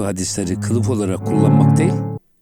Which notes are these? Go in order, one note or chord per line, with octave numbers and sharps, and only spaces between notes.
G#2
A2 D3 F#3 A3 C4 C#4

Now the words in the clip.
ve hadisleri kılıf olarak kullanmak değil,